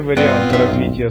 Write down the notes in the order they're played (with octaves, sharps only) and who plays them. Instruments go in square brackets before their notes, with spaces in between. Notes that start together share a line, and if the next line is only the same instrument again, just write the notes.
[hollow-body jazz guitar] G2 F#5 G5 [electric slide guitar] B3 [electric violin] C4 F4
[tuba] B1 [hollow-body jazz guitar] F#2 E5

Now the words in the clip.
варианты развития